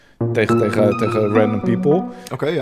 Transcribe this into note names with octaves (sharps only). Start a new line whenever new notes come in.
A#2
A#2 E6
A#2
D#6
A#2 E6
D#6
B3 D6
F#3
B3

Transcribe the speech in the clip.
tegen, tegen, tegen random people. Oké, ja.